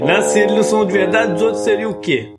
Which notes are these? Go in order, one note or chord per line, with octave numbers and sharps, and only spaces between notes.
D2
G#2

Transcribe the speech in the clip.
Né? Se eles não são de verdade, os outros seriam o quê?